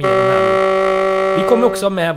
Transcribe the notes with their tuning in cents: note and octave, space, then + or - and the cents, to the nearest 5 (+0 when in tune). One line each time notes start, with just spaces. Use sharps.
G3 -40